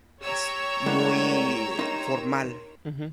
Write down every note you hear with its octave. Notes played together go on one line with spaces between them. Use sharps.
G4 C#5 A#5 E6
A2 G#3 A#4 D5 F#5
D#4 A#4 C6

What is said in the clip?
es muy formal.